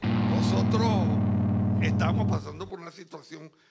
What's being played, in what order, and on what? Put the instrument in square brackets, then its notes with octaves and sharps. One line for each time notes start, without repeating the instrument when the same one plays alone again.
[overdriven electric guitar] G2 A#2